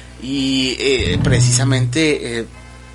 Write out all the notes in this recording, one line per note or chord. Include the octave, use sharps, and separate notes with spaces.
F2
F#2
B2
D3
B2